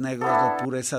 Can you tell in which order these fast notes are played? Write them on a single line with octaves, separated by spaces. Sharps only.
A4 B3 E4 D4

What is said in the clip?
negros, la pureza